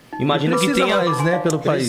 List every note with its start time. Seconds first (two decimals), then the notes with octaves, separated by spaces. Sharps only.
0.13 D#4
0.32 D#4
0.53 B4 B5 D6
0.74 B4
0.93 B4 C6 D#6
1.07 B5 D6
1.12 D#4
1.19 G#5 C6
1.33 D#4 D5 F5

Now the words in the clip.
Imagino que precisa tenha. mais, né, pelo país.